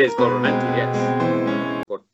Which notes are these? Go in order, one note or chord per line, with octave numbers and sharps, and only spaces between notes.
A#4
B2 B4
G#3 C4
B2
G#3
C4
E3 C5
G#3 C#4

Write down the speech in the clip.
is governmental, yes. But